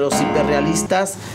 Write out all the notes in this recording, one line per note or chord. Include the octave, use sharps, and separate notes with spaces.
C#2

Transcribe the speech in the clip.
los hiperrealistas